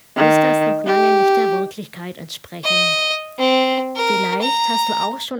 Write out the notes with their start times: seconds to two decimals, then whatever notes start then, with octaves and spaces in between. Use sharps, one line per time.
0.16 D#3
0.86 G4
2.64 D#5
3.38 C4
3.96 A#4
4.41 A#5